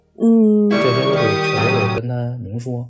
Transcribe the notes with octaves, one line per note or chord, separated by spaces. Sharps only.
D#3 G3 E4 C#6
D#3 G4 D#6
A2 C3 F#3